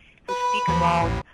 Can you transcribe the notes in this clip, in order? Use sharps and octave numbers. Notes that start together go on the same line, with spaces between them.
B4 B5
D#2 E3 F3
A1 D#2 A2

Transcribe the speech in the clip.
we speak about